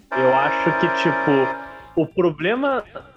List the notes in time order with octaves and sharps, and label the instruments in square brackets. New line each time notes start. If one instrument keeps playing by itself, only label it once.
[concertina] C#4 E4 A#4 C5 D5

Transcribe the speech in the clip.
Eu acho que, tipo, o problema